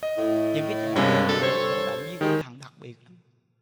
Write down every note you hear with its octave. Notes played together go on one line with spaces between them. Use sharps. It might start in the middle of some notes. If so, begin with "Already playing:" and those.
D#5
A2
G2 C3 G#3 A#3 C#4
F#2 D3 A4
G2 A4 C5 C#5
D#3 G#3 D#4 G4